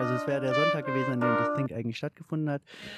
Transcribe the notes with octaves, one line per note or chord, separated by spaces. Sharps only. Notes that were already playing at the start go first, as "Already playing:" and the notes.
Already playing: D4 F4 D#5
D5
C5
D4 F4 A#4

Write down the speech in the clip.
Also es wäre der Sonntag gewesen, an dem das Think eigentlich stattgefunden hat.